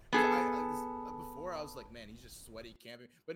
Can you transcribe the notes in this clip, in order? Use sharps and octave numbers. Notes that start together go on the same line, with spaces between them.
B3 G#4 A4